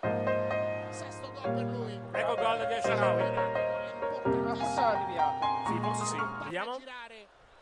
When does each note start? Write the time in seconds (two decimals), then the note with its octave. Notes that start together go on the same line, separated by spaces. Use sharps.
0.03 G#2 F3 A#3 C5 D#5
0.27 C5 D#5
0.51 C5 D#5
1.44 A#2 G3 A#3 C#5 F5
2.14 C5 D#5
2.38 C#5 F5
2.61 C#5 F5
2.73 F5
2.84 A#2 G3 A#3 C5 D#5
3.02 C5 D#5
3.20 A#4 C#5
3.37 A#4 C#5
3.55 C5 D#5
4.02 A#4 C#5
4.25 F2 C3 G3 A#3 G4 A#4
4.60 F5 G#5
4.78 G5 A#5
4.95 G5 A#5
5.19 G5 A#5
5.42 G#5 C6
5.66 A#2 G#3 A#5 C#6
5.83 G#5 C6
6.01 C6 D#6
6.19 C#6 F6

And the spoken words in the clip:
Sesto gol per lui. ecco il gol di El Sharawi Campionato, gol Ah, forse era deviata. sì forse sì vediamo